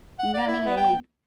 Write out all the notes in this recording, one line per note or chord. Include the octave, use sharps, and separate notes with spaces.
F#5
D5
E4
B3
G5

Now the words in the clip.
你让那个人也